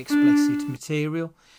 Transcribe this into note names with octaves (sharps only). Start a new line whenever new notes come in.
D4